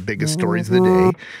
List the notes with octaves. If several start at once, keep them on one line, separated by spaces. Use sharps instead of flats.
D#3
F#3
F3
F#3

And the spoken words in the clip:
biggest stories of the day,